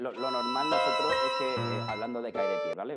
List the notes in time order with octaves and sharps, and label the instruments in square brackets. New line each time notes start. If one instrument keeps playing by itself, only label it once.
[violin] B5 E6
[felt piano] C5 D#5 F5
C5 A#6
A#2
C7
[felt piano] A4 [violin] D5